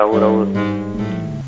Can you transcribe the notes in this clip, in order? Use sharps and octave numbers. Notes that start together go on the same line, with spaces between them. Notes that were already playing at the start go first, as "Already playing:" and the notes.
G2 G3
G#2 G#3
A2 A3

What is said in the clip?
agur, agur.